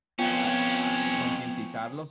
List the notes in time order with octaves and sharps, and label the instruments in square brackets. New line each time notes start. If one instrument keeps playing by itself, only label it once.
[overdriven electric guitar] F2 C#4 [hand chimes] B3 F4 G5